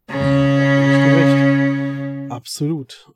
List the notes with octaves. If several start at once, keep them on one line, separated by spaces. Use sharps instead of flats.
C#3 C#4